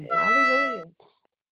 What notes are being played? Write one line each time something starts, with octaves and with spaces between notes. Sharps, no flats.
E5